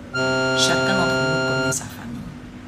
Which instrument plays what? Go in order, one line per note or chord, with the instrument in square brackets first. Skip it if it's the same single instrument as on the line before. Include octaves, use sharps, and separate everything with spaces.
[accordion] C3 F6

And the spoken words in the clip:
Chacun d'entre nous connaît sa famille.